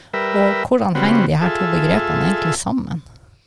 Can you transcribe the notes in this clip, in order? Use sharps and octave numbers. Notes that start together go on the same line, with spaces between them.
G3 A#4 B4 E5
C#3 G3 B3 C4 F#4
F4 G#4 A4 E5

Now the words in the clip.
og hvordan henger de her to begrepene egentlig sammen?